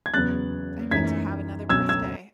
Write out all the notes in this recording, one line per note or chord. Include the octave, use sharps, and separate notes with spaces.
G#6
E2 C#3 F#3 B3 F#6 A6
F#2 E3 G#3 D#4 G#6 B6
B2 F#3 C#4 E6 G#6
E6 G#6